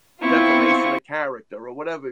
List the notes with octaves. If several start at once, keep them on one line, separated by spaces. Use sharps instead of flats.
B3 C4 E4 F4 C#6